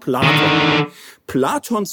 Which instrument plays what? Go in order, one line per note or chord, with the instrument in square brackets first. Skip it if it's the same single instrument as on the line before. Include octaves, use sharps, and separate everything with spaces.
[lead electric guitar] D3 D#3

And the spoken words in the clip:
Platon. Platons